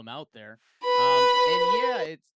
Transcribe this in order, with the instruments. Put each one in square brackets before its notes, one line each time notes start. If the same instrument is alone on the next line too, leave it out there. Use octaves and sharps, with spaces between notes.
[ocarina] B4 [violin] B5